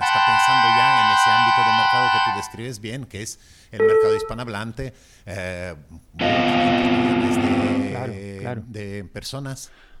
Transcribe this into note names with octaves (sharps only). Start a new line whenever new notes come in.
F#5 G5 A5 B5 C6 G6
A4
B3 C4 F4 D#5